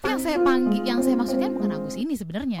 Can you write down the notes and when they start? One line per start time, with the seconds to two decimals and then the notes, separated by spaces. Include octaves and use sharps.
0.04 C4
0.35 F4
0.66 G#3
0.97 C4
1.28 C4
1.59 G#3